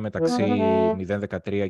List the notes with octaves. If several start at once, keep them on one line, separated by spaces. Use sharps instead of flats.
E3
B3
G3
B3
A3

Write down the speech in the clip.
μεταξύ 0.13